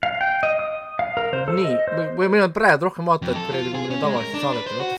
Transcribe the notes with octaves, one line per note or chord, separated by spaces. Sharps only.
F5
G5
D#5
D#6
F5
A#4
C5
A4
D#5
C5
F2
A4
F4
G#4
C#4
G#3
A#4
D4
B4
C5
F#4